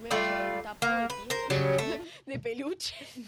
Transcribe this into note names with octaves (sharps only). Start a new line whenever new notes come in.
G3 A3 F4 D5
A#3
B4
A#4 C5
C#3 F#3 G3
A3